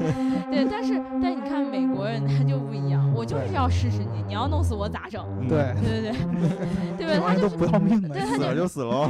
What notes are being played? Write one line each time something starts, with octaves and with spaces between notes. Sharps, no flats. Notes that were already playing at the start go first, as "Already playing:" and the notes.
Already playing: C4
C#4
C4
C#3
A#2
G2
F2
G#2
A#2
G#2
G2
F2
E2
G2
G2
G#2
C3
F3
G3
F3
G3
F3
G3
F3
G3
F3
E3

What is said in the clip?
对，但是但是你看美国人他就不一样，我就是要试试你，你要弄死我咋整？嗯对，对对对，对吧？他就是不要命的，对他死了就死了。